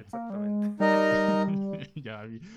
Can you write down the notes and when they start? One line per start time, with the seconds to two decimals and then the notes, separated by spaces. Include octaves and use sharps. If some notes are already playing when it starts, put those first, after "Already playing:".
0.13 A#3
0.30 G3
0.36 G#3
0.80 G3 D#4 A#4 D#5